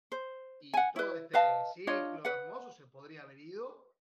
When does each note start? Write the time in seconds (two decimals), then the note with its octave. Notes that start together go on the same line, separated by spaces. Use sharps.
0.12 C5
0.74 F#5 G#5
0.96 E4 B4
1.34 B4 D#5 F5 A5
1.87 D4 F4 C#5 D#5
2.25 B4 F#5